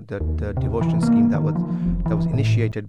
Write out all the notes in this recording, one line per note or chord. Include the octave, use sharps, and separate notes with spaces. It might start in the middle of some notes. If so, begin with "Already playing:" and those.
D#2
C3
E3
A#3
D#3
F3
F1
E3
A2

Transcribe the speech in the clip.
the, the devotion scheme that was that was initiated